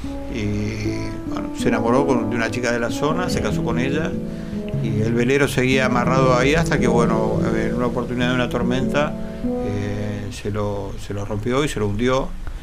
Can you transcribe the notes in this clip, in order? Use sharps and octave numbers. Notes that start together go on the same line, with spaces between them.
C#4
E4
D4
B3
C#4
B3
E4
D4
C#4
B3
G#3
E3
E3
F#3
A3
G#3
C#3
A3
G#3
F#3
E3
D3
E3
G#3
F#3
E3
F#3
E3
F#3
E3
F#3
A3
B3